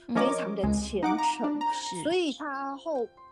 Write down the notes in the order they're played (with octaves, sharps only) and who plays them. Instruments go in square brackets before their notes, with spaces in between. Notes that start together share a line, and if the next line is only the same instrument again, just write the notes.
[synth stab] F3 C#4 A#4 C#5 D#5 D6
C#2 G#3
D#4 F#5 D6
A#5
D4
A#5